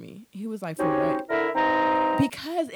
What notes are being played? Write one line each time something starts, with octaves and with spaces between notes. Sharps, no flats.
C4 C#4 D#4 F#4 G4 C#5
D3 E4 A#4 E5
G2 C4 D#4 D#5 A#5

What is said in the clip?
me." He was like, "For what?" Because